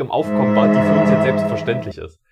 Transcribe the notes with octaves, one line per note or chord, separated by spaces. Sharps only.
G#2 E3 E5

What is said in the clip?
im Aufkommen war, die für uns jetzt selbstverständlich ist.